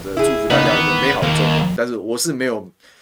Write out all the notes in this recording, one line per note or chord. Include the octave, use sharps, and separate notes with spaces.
E4 G#4
C#3 A#3 D#4 B4 F#5
D#3 E3
D#2 A#3